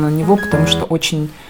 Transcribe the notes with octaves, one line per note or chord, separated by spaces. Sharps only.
G#3
G#6
E2
F#6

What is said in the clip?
на него, потому что очень